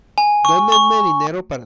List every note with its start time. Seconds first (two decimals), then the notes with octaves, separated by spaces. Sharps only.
0.18 G#5
0.45 C#6
0.72 C#6